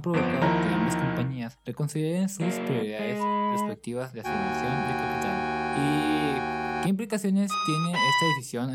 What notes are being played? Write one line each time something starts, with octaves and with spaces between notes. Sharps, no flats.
G1 F2 F3 B3 C5 D7
D#2 D#3 F3 D#4 E4 A#5
F#3 A#3
G#3
B5
D#2 F#4 G5 G#5
D#6
B5